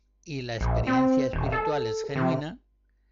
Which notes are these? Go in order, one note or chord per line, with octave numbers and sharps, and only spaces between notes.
A#1
C4
D#1
A4
C3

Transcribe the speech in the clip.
y la experiencia espiritual es genuina,